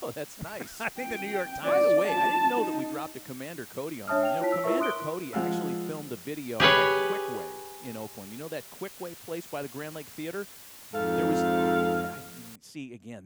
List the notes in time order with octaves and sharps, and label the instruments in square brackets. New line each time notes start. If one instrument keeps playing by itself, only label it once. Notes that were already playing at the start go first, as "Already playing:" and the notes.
[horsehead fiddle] G5
D5
A5
D#4
[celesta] D4 C#5 E5 A5 D#6 F6
G5 F7
E4 F4 C#5 A5 B6
E6
E4 F4 A#4 B4 E5 C#6
C6 D#6 F#6 D7 G7
[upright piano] F3 G#3 F5 F#5 E6
[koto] G4 G#4 B4 C#5
[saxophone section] F2 G#2 A4 F5